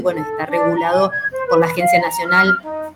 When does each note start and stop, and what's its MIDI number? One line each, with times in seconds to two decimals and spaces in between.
0.09 0.40 69
0.48 0.73 62
0.77 0.86 82
0.91 1.04 80
1.09 1.26 92
1.32 1.47 72
1.47 1.73 71
1.79 1.98 77
2.01 2.23 82
2.24 2.54 89
2.64 2.86 63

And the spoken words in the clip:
bueno, está regulado por la Agencia Nacional